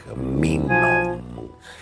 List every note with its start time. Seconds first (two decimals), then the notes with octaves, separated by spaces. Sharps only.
0.15 C2
0.69 F3 G#5